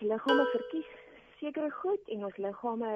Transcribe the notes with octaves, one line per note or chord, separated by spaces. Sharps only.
A4 B4 B5 G6